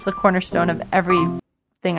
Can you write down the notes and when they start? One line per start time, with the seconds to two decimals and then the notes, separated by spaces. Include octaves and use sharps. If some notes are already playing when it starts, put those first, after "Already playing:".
Already playing: D6
0.51 A#2 G3
1.10 D6
1.16 C3 F3 C6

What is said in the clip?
the cornerstone of everything